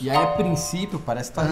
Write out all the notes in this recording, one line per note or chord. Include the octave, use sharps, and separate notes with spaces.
D5 F5 F#5 A#5 C6 D#6